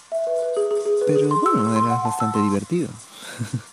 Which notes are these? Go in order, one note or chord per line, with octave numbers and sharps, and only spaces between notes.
E5
B4
B4
G#4
G#4
G#4
B4
G#4
C6
E6
C6
C6
F#5
A5
E6
C6